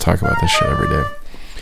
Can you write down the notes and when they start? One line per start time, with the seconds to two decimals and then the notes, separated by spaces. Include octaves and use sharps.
0.24 F5
0.34 A#5
0.44 A5
0.54 D#5
0.64 D5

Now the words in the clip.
talk about this shit every day.